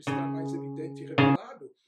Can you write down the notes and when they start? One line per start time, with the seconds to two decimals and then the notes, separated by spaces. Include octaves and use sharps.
0.07 C#3
1.18 C#3